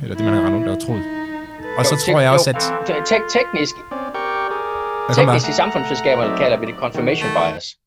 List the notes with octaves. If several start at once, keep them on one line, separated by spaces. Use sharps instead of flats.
E3 E4
D#4
A4 B4
E3 C4 A4 F5
F4
C4 C#4 D5
G4 A#4 D5 G5 C#6
G#4 A#4 D5
A3 F#5 A#5
F#3 A3 C4 D#4 D5 E5
D5
D#3 F#4
A3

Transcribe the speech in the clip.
eller det man har rendt rundt og troet. Og Jo, så tror jeg også, at... Te- teknisk, teknisk i samfundsvidenskaber kalder vi det confirmation bias.